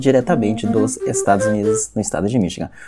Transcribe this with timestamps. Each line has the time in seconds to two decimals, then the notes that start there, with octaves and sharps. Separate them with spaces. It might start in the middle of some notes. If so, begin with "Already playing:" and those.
0.20 C4
0.26 A#3
0.63 A#3
0.75 C4
1.01 G4
1.13 G4
1.26 D5
1.39 C5
1.64 A4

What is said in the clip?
diretamente dos Estados Unidos, no estado de Michigan.